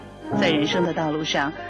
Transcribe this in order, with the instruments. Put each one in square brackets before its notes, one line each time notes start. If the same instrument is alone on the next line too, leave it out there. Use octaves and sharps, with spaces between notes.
[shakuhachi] D#4
[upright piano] C#3 G#3 [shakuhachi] E4
[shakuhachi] F#4
G#4
A#4